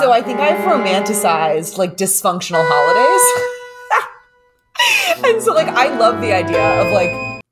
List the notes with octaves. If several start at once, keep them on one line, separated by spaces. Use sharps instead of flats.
G3 G#3 G#4
B4 B5
B2 A3
E2 E4 F#4
G2
A1 A#2 G#3 A4 C5 D#7
C4